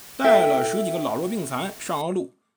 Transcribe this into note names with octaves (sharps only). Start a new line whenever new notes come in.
E4 A4 E5 G5